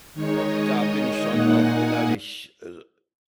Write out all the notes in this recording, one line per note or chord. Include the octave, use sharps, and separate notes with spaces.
D#3 G#3 D#4 C#5
D#5
D#5
A#2 A#3 D#4 F#5
G#5